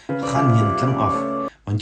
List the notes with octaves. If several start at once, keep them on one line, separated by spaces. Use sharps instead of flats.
C#3 B4
D5
C#2 E5
D5
G3 D5
D5
C#3 D5
C#5
A3 D5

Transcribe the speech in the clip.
"Gaan heen, klim af, want